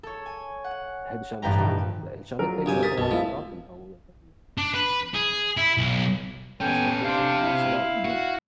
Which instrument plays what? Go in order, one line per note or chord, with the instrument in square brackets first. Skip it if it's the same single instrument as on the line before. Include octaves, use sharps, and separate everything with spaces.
[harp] A4 C#5
G#5
F#5
A1 G2 A4 B4 G5 A#5
B2 D#3
[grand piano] F3 F#3 A#4
[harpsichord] B1 G2 G#5
[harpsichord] A#4 [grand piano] D#6 A6 B6
[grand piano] B1 A5 [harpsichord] B2
[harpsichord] F3 [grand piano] G#3 E4
[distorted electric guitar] D4
B4
G#4
E4
B1
[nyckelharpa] B3 G#5 [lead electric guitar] C#4 A4 [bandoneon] G5
[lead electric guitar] C4 G4 [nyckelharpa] D4 C5 [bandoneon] F5
[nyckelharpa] E4
[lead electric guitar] F#4